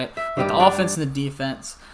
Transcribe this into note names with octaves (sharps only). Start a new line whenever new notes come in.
E5
G2 D#3 G3 G4
D4 D5